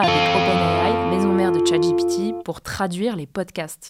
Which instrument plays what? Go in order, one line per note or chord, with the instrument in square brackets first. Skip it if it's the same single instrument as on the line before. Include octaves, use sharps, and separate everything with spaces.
[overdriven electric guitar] F4 A4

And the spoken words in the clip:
avec OpenAI, la maison mère de ChatGPT, pour traduire les podcasts.